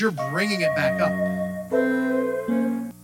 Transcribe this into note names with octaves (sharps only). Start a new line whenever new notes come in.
D#5 F5 C#6
F#2
C4 A4 B4 C5 E5
A#3 C#4